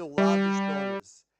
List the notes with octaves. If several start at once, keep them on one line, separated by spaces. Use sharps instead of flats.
G3